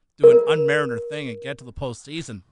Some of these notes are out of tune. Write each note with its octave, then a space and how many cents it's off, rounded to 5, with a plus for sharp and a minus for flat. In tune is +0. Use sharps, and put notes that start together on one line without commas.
A#4 +25